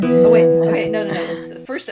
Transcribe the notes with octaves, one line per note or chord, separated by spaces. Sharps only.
E3 B3 E4